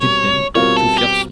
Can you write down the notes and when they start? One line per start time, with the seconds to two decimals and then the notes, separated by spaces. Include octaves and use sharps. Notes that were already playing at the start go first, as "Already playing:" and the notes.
Already playing: B2 G3 C4 A#4 C#5
0.55 B2 G3 C4 F4 A#4 C#5
0.76 A4
0.98 G4